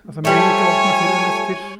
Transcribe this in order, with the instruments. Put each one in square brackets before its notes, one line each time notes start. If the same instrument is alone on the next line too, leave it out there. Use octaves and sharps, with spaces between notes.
[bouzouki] F3 G3 A3 [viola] C#5 G#5